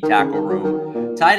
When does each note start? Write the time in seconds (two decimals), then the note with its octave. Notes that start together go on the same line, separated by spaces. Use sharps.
0.03 D#3
0.18 C#3
0.34 D#3
0.49 F#3
0.64 D#3
0.95 A#2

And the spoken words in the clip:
tackle room, tight